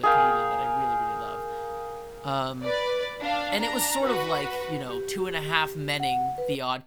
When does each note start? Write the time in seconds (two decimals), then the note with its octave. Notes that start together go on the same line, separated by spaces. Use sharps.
0.03 G#4 A#4 F5 G5
2.63 B4 D5
3.22 D4 F5
3.59 D4 A#5
4.02 F#4 B4
4.89 G4
6.00 F#5
6.38 B4